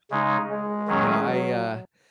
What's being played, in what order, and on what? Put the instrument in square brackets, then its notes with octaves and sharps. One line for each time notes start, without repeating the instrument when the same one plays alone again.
[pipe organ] C#3 G#3 D#4
[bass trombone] G#3
[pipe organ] D#3 F#3 C#4 G#4
[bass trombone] F#3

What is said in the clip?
no, I uh